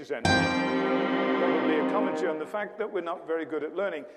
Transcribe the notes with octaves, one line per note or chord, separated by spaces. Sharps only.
D#3 F3 G3 C4 G5